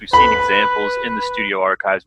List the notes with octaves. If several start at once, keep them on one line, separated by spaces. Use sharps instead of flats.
B4 B5